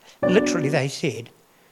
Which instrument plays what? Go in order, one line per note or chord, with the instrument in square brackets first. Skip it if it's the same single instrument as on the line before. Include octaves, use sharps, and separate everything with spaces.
[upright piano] F#3 B3 D4 D5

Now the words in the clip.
literally, they said,